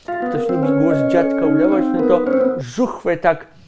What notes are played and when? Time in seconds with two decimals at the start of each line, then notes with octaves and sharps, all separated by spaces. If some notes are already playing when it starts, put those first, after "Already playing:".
0.08 F4 F5
0.22 B3
0.35 A#4
0.49 C4
0.63 C#4 B4
0.90 D#5
1.17 A4
1.45 D#4
1.65 C#4
1.72 C4 F5
1.99 B3 A#4
2.26 C#4 C5
2.33 C4
2.41 B3